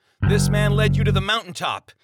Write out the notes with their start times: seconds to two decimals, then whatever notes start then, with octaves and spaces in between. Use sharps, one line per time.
0.23 F#1 F#2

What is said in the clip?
This man led you to the mountaintop.